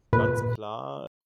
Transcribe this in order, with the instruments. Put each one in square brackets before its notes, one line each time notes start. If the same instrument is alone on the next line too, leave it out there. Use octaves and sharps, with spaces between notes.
[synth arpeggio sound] A#2 B4